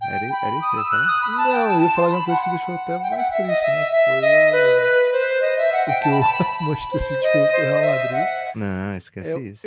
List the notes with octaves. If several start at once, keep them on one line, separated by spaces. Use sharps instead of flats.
G5
B5
D#6
E6
F#6
D#6
B5
A5
G5
A5
A5
C6
B5
F#5
F#5
G5
E5
F#5
E5
D#5
E5
E5
D#5
B4
B4
C5
D#5
E5
F#5
G5
A5
B5
A5
B5
C5
D#5
C5
D#5
E5
F#5